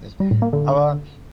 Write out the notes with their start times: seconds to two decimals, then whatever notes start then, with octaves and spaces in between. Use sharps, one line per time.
0.20 G3
0.31 A2
0.42 A#3
0.53 D3